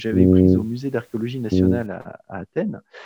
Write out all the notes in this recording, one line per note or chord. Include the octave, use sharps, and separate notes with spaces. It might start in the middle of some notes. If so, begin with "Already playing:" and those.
F#2
F#2